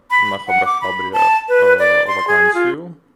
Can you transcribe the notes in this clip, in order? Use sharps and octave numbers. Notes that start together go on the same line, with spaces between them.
B5
F#5
D6
B5
A5
B4
D5
C6
G#4
F4